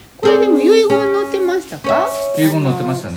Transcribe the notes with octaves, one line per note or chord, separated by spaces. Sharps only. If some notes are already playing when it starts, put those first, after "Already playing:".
C4 G#4 D5
C#4
C#4 C#5 E5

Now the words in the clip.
これでも遺言載ってましたか？遺言載ってましたね。